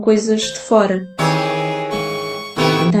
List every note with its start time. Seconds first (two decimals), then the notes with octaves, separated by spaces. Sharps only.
0.42 C5
1.19 D#3 E3 C4 G4 G#4 C#5
1.91 G#2 C#3 C#6
2.56 A2 C3 D#3 B3 E4 G5 C#6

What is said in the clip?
coisas de fora. Então,